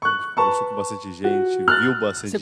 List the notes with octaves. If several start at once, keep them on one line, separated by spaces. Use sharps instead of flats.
C#6 F#6
B4 A5 C#6
F#4
F6 F#6 A6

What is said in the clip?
A gente conversou com bastante gente, viu bastante gente.